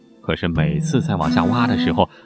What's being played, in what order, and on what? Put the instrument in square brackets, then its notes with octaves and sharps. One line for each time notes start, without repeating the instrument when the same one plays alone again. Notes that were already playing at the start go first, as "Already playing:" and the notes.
[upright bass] D#3 F3
[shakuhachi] B3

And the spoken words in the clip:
可是每次在往下挖的时候，